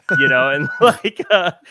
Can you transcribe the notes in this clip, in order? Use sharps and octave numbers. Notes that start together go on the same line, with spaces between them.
F#6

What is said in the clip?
you know and like uh,